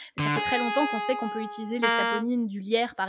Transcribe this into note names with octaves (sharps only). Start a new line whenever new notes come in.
D3
G#4
A#3